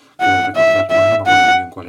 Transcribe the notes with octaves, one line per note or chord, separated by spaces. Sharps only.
F#5
E5
E5
F#5